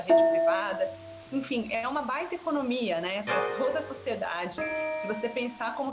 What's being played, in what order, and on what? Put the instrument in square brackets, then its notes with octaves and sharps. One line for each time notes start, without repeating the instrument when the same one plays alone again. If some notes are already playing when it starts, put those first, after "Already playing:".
[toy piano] E4 E5
[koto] F#4 G#4 A#4 C5 D5 D#5
[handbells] D#4 D7 [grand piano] D#5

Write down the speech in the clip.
rede privada. Enfim, é uma baita economia, né, para toda a sociedade, se você pensar como